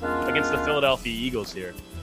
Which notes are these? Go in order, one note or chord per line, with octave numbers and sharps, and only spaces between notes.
G#3 A#3 B3 C#4 D4 F4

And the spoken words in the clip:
against the Philadelphia Eagles here.